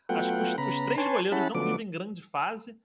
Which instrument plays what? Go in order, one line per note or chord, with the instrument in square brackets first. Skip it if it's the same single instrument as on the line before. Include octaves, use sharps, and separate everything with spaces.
[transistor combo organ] F#3 A3 B3 F4 F#5 G5
C#3 B3 A#5 B5
B4 C#5 G#5 A5 C6
C#4 E4 G#4 F#5 A5 B5
D3 F3 F#3 A3 B3 D6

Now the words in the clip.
Acho que os, os três goleiros não vivem grande fase.